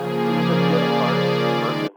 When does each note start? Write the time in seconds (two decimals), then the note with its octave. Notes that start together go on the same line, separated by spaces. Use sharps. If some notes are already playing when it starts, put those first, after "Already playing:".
Already playing: C#3 F3 A#3 G#4
0.18 D5
1.46 D#3 G#3